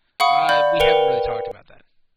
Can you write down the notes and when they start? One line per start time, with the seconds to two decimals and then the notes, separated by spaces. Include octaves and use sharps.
0.20 F5 F#5 B5 C#6 D#6 C#7
0.49 D5 B5 G6
0.80 A#4 B4 G5 C#7 F7 G7